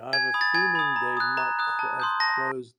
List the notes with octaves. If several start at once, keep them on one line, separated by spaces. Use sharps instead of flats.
G#5 G#6
B5 D#6
A6
G#5 G#6
B5 D#6
A#5
D#6 F#6
A#5
D#6 F#6
A5
C6 D#6 G6
A5 A#6